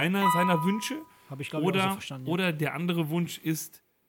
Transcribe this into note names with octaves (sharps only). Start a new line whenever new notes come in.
B5 D#6